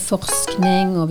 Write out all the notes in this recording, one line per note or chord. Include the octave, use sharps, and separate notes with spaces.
G#4 C#5
E4 G4 B4
G5 G#5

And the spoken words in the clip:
forskning og